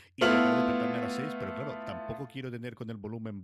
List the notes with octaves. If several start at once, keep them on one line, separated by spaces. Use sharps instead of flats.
A3 B3 E4 F4 F6 F#7